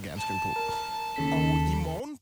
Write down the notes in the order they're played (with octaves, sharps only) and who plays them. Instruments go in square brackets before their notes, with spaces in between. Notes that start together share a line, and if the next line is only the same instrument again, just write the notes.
[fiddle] A5
[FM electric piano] A#4
[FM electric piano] D#2 C#3 B6 [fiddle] A4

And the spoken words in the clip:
gerne skrive på. Og i morgen,